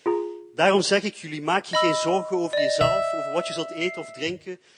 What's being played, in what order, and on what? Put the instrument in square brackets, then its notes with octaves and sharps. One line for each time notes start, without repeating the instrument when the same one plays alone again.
[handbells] F4 G#4 A#5
[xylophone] D#5 B5 E6
D5 D#5
[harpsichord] E5
[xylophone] C7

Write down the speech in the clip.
Daarom zeg ik jullie, maak je geen zorgen over jezelf, over wat je zult eten of drinken,